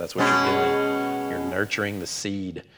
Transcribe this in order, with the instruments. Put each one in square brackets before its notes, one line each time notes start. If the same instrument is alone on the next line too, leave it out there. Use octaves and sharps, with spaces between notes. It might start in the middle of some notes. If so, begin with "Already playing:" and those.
[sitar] B2 G#3 C#4